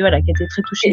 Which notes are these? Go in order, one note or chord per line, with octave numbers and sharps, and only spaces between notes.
E2
A6
E6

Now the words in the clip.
voilà, qui a été très touché.